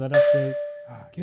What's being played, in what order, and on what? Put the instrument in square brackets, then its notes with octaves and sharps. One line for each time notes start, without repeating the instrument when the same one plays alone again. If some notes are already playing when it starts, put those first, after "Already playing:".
[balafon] D5